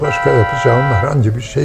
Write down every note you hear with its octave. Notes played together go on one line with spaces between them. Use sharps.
F5 G5 B5 E6